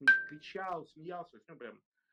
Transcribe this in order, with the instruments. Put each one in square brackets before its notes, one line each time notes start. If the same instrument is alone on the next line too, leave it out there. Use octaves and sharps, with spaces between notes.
[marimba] G6